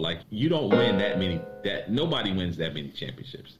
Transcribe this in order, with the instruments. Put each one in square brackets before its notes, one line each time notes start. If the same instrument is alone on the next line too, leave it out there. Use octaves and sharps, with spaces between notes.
[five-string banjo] G#3 B3 C4 A#4